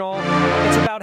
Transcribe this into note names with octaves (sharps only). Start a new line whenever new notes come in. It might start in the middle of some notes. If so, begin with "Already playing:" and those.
F2 D3 F3 D5
D#5